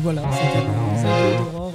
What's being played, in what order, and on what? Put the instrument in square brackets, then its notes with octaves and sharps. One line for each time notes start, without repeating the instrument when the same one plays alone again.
[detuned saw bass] C#3
[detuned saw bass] C3 [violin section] C#4 F#4 C5 F5
[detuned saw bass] C#3
A#2
G#2
A#2
G#2
A#2
[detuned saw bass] G#2 [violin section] F4 G#4 C5
[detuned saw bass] A#2
G#2
A#2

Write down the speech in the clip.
voilà, c'était les adieux d'Aurore